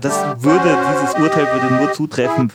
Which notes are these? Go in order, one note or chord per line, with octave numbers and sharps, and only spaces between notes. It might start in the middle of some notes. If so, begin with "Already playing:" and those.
D3 G3 A3 G4
C#4 F#4 C5
G4 D#5
E4 G#4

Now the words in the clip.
das würde, dieses Urteil würde nur zutreffen,